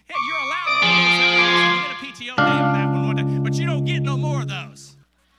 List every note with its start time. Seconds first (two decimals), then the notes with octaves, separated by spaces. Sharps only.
0.15 C#6 D6
0.67 D5 D6 D#6 D7
0.83 F3 G#4
1.39 G#5 C6 D6
2.38 C#2 D4 F5